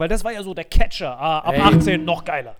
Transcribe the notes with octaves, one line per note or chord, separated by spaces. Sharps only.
C#4
D#4
E3
D#4